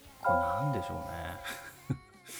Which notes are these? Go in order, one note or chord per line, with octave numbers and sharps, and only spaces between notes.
C5 C#5 F5 G5 B5 F6